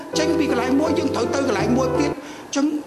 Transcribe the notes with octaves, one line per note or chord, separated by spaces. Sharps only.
F2 E3 G3 G4 B4
G4 B4
B4
G2 E3 G3 A4 C5
F4 A4
E2 D3 G3 E4 G4
B4
F4 A4